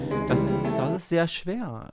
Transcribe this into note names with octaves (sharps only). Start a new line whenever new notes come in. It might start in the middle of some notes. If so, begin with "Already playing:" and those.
Already playing: C#2 C3 D#3
G#3
C#3 E3 G3 G#3 C4 E4
G3
A3